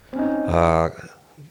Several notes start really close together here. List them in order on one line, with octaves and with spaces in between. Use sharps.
C4 C#4 D#4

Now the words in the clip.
а,